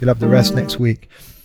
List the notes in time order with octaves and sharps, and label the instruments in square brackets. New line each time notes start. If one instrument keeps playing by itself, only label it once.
[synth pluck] D#3 A3 D#4 G4 A#4 [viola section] G3